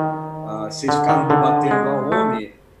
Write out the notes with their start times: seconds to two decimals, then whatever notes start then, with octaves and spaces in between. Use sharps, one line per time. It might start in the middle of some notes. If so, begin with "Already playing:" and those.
Already playing: D#3
0.88 D3
1.09 D#3
1.30 D3
1.71 G#3
2.12 A3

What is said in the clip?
Uh, vocês ficaram debatendo a OMI,